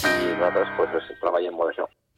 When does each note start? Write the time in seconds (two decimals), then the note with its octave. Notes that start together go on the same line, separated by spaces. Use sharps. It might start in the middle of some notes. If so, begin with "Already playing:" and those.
0.03 C2 G2 D#5 G6 A#6 D7